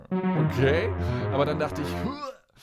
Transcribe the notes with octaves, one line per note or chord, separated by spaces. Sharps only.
F#3
F#3
D#3
F#2
F2
F#2
F2
B2
G#2
F#2
F2
F#2
F#2
F2